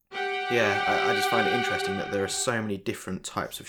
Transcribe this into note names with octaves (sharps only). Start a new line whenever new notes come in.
G4 F#5 G5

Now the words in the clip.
yeah, I, I just find it interesting that there are so many different types of